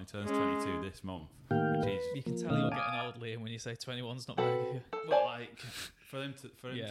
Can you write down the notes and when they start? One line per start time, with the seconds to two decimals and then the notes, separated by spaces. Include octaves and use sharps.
0.23 G#3 C#4
1.51 A2 D#3 A#3 G4 F5 G5
1.83 B4
2.26 F3 A#3
2.50 B2 D#3 A3 C#4 D#5 F5
2.72 F5 G#5 A5 D6 D#6
4.37 C4 F#4 A4 B4
4.93 A4
5.11 C5 D5 G#5 A5